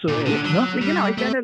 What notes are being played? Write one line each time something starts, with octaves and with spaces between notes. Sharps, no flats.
A#2
D3
F#3
G3
A3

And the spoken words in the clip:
so ist. Ne? Genau, ich werde